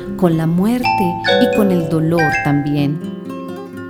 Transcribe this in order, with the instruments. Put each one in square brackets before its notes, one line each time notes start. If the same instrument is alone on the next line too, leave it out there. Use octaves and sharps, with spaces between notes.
[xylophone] G5 A5
B4 C#5 F#5 F#6 G#6 A6
D#7
G5 G6 A#6
G#6 C7 E7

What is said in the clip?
con la muerte y con el dolor también.